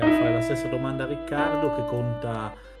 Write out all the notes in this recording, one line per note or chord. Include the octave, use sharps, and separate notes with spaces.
D#4
E4
D4